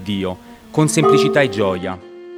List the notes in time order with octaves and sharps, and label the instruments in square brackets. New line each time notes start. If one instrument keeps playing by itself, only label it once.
[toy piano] G4 A4 F5 F#5 C6 D#6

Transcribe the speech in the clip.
Dio, con semplicità e gioia.